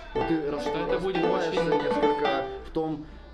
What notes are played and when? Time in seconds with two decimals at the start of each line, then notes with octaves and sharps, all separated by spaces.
0.15 A4
0.21 E3 G4
0.55 B3 D4
0.66 A4
0.89 E3 B4
1.15 G4
1.23 B3 D4 A4
1.57 E3 B4
1.72 A4
1.80 B4
1.91 A3 D4
2.02 A4
2.24 E3 G4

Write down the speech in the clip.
Но ты рас... Что это будет очень- несколько в том,